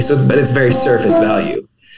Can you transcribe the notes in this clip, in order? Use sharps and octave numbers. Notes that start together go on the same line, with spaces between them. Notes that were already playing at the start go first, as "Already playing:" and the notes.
Already playing: C4
C4
C4
E4